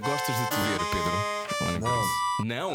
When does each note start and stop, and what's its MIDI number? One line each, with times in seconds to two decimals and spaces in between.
0.03 0.49 69
0.03 0.49 72
0.03 0.49 78
0.50 0.76 50
0.50 0.76 51
0.50 0.76 62
0.78 1.43 56
0.78 1.43 75
0.78 1.43 84
1.48 1.73 74
1.86 2.40 83
1.86 2.40 86